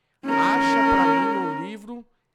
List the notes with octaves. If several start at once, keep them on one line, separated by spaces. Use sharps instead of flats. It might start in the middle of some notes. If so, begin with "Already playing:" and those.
C#4 A#4